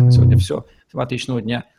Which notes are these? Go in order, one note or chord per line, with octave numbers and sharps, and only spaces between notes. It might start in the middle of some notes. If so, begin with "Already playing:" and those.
Already playing: B2 B3
F#2